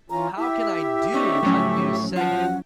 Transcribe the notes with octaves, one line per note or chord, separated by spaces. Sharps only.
E3 C#4 F4 A#5
E4 G4 E5
C#4 D#4 C#6
A2 F3 F#3 C#4
F4 F#5 A5